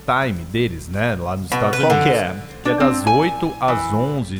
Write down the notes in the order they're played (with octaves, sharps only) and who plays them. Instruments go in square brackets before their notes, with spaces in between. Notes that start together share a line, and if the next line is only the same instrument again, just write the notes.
[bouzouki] B2
B4
D3
[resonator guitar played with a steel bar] D4
C4
G#5
E3